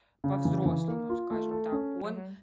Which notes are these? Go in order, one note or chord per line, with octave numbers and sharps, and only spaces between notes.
C#3
E3
E3
A#3
F4
A3
A4
C#4